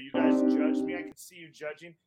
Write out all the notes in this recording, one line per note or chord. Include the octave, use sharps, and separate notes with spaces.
C4 D4 D#4 G4